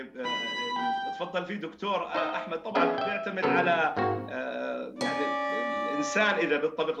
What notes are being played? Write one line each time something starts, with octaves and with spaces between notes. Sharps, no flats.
B5
G5
D#4 C5 D#5 E5
B3 C#4 D4 G#4 E5 F5
E5 G5
C#3 F#3 B3 A4 A#4
G#2 A#3 C4 F#4
C#4 D5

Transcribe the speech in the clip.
اللي تفضل فيه دكتور أحمد. طبعا بيعتمد على يعني الإنسان إذا بيطبق